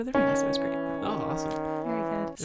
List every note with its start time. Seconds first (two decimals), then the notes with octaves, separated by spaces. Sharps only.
0.14 D#3 C#4
0.57 E3
0.99 D#3
1.84 E3